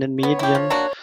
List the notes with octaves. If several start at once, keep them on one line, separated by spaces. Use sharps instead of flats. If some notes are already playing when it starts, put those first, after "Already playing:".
B3 C#5
E4 G4
F3
A#3 D4 F#4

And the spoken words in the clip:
den Medien